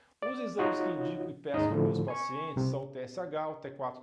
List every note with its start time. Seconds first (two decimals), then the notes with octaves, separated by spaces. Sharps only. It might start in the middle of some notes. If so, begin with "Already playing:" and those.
0.22 D5
0.59 D#4 F4 F#4 C#5 D#5
1.54 D#2 G#2 D#4 G#4 D#5 A#5
1.70 A2 D3 F3
2.08 G#5 C#6
2.56 C2 C3